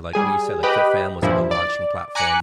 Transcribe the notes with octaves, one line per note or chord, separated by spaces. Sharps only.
G3 G#4 G#5
G4 B4 D#5 G5 B5
G2 A#2 F3 E4
D5
G#5 A#5 D6 F#6 B6 C#7